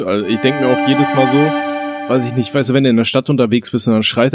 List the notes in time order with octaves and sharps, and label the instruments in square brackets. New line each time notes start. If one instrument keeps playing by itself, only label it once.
[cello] D4 G5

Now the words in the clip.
Alter. Ich denke mir auch jedes Mal so, weiß ich nicht, weißt du, wenn du in der Stadt unterwegs bist und dann schreit